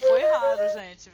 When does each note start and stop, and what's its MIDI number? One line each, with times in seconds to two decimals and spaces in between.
0.03 0.16 72
0.21 0.36 75
0.41 0.56 73
0.56 0.70 75